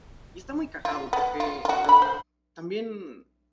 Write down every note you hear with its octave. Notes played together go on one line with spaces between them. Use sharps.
F4
B3
F4
F4 F#4
D3 B5
C5